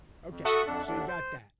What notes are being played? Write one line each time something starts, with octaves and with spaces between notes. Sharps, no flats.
F2
F#4 A4 E5 F#5 C#6 D#6
F2 D4
D#2 D4
C5